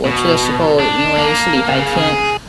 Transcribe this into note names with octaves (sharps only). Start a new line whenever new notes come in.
B2
D4
A#3
C#3
G#4